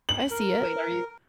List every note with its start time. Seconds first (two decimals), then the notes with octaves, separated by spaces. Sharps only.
0.09 F#7
0.31 A#4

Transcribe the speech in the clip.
I see it. Wait, are you